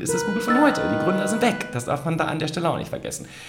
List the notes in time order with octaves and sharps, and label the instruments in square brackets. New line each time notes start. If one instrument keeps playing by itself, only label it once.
[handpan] A#4 [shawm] B4
[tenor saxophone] D#3 [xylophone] E6 A6